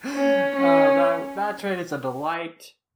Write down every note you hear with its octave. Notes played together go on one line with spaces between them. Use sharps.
C#4
C#4